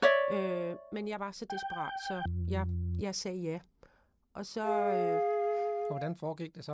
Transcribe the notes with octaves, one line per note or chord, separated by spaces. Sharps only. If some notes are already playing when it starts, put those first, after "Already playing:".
C#5 D5 E5
G5
F2
G#4 F5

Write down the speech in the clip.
Øh, men jeg var så desperat, så jeg, jeg sagde ja. Og så... Øh, og hvordan foregik det så?